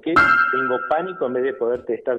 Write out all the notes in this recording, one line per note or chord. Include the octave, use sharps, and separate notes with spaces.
E6 F6 G6 C7